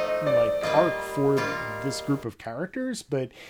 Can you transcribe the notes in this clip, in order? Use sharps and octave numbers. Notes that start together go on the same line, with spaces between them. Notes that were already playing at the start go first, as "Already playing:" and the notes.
Already playing: F3 A3 D#4 D#5
D5
G3 A#3 F4 D#5
G3 A#3 F4